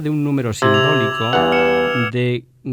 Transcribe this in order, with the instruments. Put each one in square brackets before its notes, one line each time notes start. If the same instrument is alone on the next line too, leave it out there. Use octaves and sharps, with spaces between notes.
[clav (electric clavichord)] C3 [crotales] E6 G#6 F#7
[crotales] D6 F7
[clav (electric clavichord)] E2 F#5 [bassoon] G2
[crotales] F6 C#7 E7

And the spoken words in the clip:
de un número simbólico de